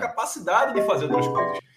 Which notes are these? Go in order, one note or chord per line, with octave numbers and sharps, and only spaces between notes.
E5
G4 D#5
C#4 D#4 G#4 B4 F#5 B5
D5 E5 G5 C6 D6